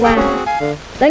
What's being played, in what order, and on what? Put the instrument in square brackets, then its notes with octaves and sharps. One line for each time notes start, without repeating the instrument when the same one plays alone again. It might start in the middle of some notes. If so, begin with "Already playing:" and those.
[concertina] G#4 A4 G5
[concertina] C4 F#4 G#4 [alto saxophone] C#4
[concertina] F5 [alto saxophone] G#5
[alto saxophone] D3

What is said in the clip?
qua Tới